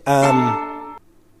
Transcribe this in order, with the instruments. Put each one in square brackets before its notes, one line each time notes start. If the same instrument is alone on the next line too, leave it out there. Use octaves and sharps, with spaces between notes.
[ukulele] D4 A4 A5 A#5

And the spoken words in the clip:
um,